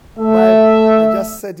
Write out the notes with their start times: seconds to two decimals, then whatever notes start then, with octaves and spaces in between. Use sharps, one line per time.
0.19 A3 E5